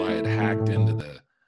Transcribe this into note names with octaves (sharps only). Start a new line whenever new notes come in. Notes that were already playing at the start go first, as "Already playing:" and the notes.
Already playing: E4 A4
A3
A2
A3
A2
A2